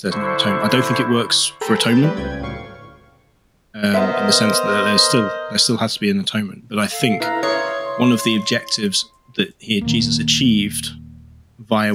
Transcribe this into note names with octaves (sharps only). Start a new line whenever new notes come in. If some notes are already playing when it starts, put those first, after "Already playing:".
D3 E4 C5 C#6
G#4 A4 C5 G5 A#5 B5
B4 G6 A6
G3 A3 C4 B4 D5
C#2 C#3 G5 G#6
D2 A2 F#3 F5 C#6
B3 A#4 C5 D#5 E5
A4 F5
E4 A4 B4 F5 A#5 F6 F#6
C#5 C6 D#6
D#1 A#2 D#3 A#3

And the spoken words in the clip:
there's no atonement. I don't think it works for atonement. Um, in the sense that there's still there still has to be an atonement, but I think one of the objectives that he Jesus achieved via